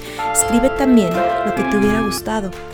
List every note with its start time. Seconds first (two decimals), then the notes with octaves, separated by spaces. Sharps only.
0.19 A4 F5
0.67 E5
1.14 F4 C5
1.57 C3 G#5 D6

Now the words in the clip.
Escribe también lo que te hubiera gustado,